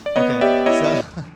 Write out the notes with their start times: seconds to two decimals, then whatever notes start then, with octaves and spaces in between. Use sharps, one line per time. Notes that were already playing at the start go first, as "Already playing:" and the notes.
0.06 D5
0.16 B3 C#5 D#5
0.41 G4 D5 E5
0.66 E4 C#5 D#5
0.86 E5